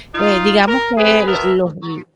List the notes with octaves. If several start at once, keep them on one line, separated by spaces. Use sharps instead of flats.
D#4 F4
A#4
C4 G#4 B4
B2 B3 A#4 E5